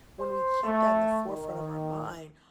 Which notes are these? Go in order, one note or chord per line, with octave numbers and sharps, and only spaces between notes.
C5
A3
D#3